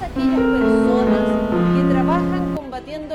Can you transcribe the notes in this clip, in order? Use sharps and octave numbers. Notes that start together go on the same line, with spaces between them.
C4
A#4
A3
B3
G#3
G#3
F3
C#4